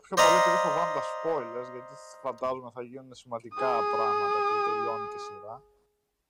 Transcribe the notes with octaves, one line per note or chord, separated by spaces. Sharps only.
C5 D5 D#5 F5 A#5 B5
G#4 D#6